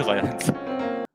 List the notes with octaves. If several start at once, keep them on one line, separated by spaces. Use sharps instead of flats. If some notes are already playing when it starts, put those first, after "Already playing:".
Already playing: C#2 C#3 F#3 D#4 F4 F#4 A4
C4
C#4
C4
A#3